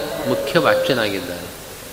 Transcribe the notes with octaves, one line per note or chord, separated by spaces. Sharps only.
E5
C#5
G#4
C5
G6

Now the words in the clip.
ಮುಖ್ಯ ವಾಚ್ಯನಾಗಿದ್ದಾನೆ